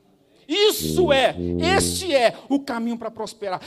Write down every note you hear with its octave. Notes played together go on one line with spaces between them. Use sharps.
D#2
F2